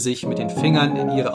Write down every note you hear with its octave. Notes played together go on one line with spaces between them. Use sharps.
F3 G#3 D#4 C#5
F5
C3 D#3 A#3 C#4 G#5
F#5
C#3 G#3 C#4 G#5
F#5
F5
D#5